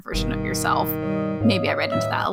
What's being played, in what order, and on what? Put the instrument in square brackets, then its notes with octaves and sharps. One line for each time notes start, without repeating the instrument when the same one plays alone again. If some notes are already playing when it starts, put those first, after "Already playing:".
[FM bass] F#1 [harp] G2 B2 [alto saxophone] D#3
[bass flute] G3 [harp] C#5 D#5
[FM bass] G#2 [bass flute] C#5 [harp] D#5 F5 C7
[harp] D#1 A2 D#6 [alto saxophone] E5